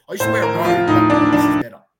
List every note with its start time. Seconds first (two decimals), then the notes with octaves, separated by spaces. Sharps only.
0.20 A2 C5
0.42 A#4
0.54 F3
0.65 F4
0.87 A2 D#4
1.10 D4
1.22 F3
1.33 D4